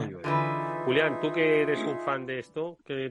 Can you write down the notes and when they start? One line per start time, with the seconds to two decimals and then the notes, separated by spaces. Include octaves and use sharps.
0.24 D3 E3 D#4 F4 G#4 B4 E5